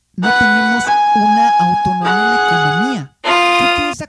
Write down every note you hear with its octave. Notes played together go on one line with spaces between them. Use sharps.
B4 F#5
G#5
G#4 F#5
F4 D#6